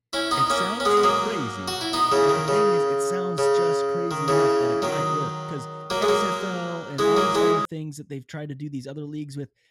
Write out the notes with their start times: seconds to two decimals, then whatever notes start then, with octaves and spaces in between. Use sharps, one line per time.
0.13 C#4 E4
0.31 B3 D#4
0.50 A#3 C#4
0.80 C#4
0.85 G#3 B3
0.97 B3
1.04 F#3 A#3
1.68 F#4
1.81 E4
1.93 B3 D#4
2.12 C#3 E3
2.29 D#3
2.48 C#3
3.38 C#3
4.11 D#3
4.28 C#3 E3
4.82 D#3 F#3
5.90 F#3 A#3
6.02 G#3
6.08 F#3 A#3
6.99 E3 G#3
7.17 F#3 A#3
7.35 E3 G#3